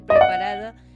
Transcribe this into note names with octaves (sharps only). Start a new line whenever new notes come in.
D#5
D5
F#5